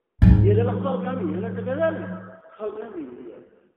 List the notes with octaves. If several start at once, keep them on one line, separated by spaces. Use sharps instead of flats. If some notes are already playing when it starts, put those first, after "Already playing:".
G#2 F#3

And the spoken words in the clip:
Dia adalah kal kami. Yang katakan, kal kami.